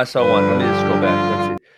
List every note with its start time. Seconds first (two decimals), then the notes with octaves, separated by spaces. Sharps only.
0.20 G2 D3 F3 B4
0.62 G4
1.04 F4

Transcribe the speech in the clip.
I saw one. Let me just scroll back. Let's see.